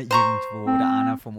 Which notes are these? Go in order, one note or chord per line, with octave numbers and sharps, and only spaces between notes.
C5 A#5 C#6
C4